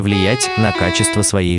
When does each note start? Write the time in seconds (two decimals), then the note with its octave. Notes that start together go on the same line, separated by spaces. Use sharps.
0.10 G#4
0.43 F#4
0.75 E4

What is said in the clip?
влиять на качество своей